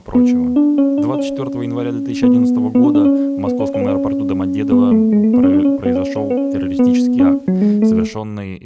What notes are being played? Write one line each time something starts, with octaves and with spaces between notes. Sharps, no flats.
B3
D4
C#4
D4
D4
C#4
B3
B3
D4
D4
C#4
B3
C#4
C#4
B3
C#4
B3
A3
G#3
A3
B3
C#4
D4
C#4
B3
C#4
C#4
B3
C#4
B3
C#4
F#3
G#3
A3